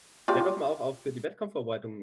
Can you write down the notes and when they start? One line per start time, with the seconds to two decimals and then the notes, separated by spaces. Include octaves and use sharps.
0.28 F4 G4 D5